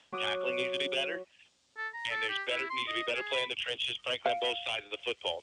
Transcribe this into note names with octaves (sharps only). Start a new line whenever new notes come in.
F#3 D6 D#6
A4
A#5
A4
G4
E4
C6
D#5
G#4
B5
F5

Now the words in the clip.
tackling needs to be better, and there's better needs to be better play in the trenches, frankly, on both sides of the football.